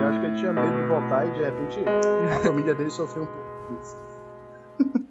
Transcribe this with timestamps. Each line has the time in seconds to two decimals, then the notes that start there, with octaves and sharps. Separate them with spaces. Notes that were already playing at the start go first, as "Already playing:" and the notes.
Already playing: A2
0.57 B2
1.87 G#3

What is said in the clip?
Eu acho que ele tinha medo de voltar e de repente a família dele sofreu um pouco disso.